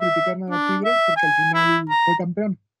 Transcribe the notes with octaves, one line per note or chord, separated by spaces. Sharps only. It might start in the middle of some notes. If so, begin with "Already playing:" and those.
E5
D4
E5
G#5
E4
A#5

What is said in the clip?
criticar nada a Tigres porque al final fue campeón.